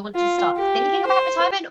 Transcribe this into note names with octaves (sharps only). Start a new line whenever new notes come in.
F4
G4
C5